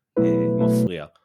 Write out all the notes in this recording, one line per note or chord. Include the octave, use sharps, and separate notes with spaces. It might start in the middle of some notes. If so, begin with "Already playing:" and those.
B2 F#3 A3 E4 B4
B2 F#3 A3 E4 B4